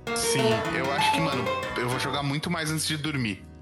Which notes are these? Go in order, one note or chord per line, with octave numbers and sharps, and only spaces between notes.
A#3
A#4
A3
B2
E3
G3
A5
C#4
G3
C5
B2
G2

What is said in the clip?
Sim, eu acho que, mano, eu vou jogar muito mais antes de dormir.